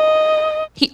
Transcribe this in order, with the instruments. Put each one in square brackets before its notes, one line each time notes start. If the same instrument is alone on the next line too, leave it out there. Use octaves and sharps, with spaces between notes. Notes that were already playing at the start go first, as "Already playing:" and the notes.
Already playing: [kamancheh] D#5